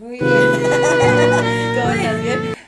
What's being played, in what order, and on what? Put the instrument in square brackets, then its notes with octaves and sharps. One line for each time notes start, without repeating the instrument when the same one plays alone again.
[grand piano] C3 D#3 G#3 C4 F4 [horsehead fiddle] B4
[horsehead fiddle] B4
[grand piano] A#2 F#3 A#3 D4
[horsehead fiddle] A#4
[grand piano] G2 D3 F3 A#3 [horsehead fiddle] A4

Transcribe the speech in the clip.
Muy bien. ¿Cómo Muy- estás? ¿Bien?